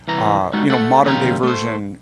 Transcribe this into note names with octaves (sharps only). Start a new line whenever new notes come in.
C2 E3 A#5
G3 G#3 D#4 F#4
A3 A4 F#5
D#2 C#3 F#3 F4 G4 A#5
A3 C5